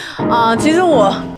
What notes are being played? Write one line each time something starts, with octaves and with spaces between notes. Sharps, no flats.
C2 A#2 F3 G#3 D#4
C2 A#2 G#3 D#4
F2 C3 D#3